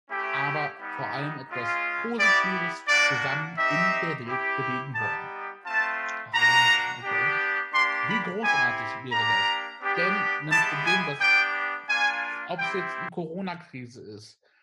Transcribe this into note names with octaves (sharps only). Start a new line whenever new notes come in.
A3 C#4 E4 G4
G3 B3 D#4
G#3 C#4 F4
B3 E4 G4 D5
A#3 D4 F#4 D5
C4 D#4 G4 E5
C4 E4 G4
G3 B3 D#4 G4 A5
A3 C4 F4 A5
A#3 D4 F#4 A#5
B3 D4 G4
A#3 D4 G4 C6
B5
C4 E4 G4 G#5
A#3 D4 G4 A#5
B3 D4 G4
G#3 B3 E4 G4 A5
G#5
B3 D4 G4 G5
A#3 D4 F4 G#5
G3 C4 E4 G4 G5